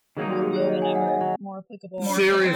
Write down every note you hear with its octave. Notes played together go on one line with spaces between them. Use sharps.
D#3 F#3 A#3 D#4 G#4
F#4
G#4
C#5
D#5
G#5
F#5
D#5
F#3 F#5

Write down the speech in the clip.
more real than ever, more applicable Seriously.